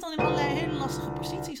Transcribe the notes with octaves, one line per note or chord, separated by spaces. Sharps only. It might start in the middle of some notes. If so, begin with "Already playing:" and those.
C2 D3 F4 B4 C5 D#7